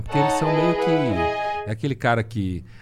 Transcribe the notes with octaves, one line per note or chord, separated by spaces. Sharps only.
D#4 A4 C#5 F#5 A5
E4 G#4 B4 D#5
E4 B4 F#5
G#4 D#5 G#5